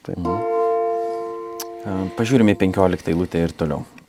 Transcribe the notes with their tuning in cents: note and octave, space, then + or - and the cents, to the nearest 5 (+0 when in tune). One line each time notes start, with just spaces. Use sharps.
F4 -20 A4 +45